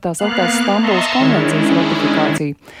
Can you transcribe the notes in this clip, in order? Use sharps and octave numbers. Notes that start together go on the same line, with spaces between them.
A#3 B3 F5 F#6
D#5 E5 A5 A#5 C6 C#6
D#3 G#3 C#4 D4 E4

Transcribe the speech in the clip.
tās augtās Stambulas konvencijas ratifikāciju,